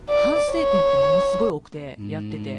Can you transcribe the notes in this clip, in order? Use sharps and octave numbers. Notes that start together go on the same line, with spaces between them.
D5
C#5